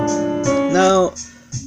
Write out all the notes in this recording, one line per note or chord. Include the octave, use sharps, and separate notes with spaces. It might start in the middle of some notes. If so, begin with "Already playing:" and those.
Already playing: A2 F3 G#3 D4
C#4